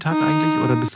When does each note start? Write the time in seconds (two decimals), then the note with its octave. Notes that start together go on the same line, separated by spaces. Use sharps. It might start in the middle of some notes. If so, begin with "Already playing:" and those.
0.11 D#4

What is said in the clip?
Tag eigentlich oder bist